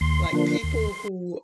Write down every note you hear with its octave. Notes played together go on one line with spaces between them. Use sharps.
D#2 C6
D3 F3 A#3 D4
D#2